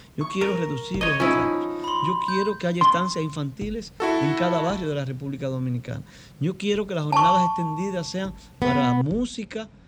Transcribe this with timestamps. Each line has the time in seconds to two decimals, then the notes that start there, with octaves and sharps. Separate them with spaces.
0.21 C#6
0.41 A#4
1.01 C#5 D#5
1.20 F3 C#4 D#4 E4
1.84 B5 C6
2.28 G6
2.81 C6
4.00 E4 F#4 A4
7.12 A5 C#6
8.62 B3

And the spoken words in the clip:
Yo quiero reducir los atracos. Yo quiero que haya estancias infantiles en cada barrio de la República Dominicana. Yo quiero que las jornadas extendidas sean para música,